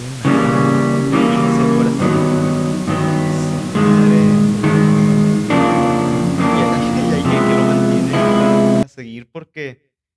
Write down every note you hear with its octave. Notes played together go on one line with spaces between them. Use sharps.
C#3 E3 G3 A#3
C#3 E3 G3 A#3
G2 D#3 F#3 B3
G2 D#3 F#3 B3
G2 D#3 G#3
G2 D#3 G#3
F2 C#3 F3 A#3 D4
F2 C#3 F3 A#3 D4
C3 F3 G#3 B3 E4
C3 F3 G#3 B3 E4